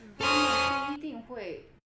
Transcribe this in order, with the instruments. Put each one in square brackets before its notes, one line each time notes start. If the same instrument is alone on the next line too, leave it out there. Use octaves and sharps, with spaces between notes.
[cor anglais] C#4 [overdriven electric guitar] A4 C5 [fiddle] D#6 F6